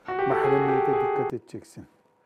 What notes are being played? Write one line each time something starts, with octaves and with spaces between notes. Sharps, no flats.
F#4
G4
A4
G#4
F#4
G4
G#4